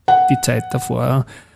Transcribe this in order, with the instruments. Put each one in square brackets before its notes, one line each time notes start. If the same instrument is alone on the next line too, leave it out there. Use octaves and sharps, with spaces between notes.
[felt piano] F#5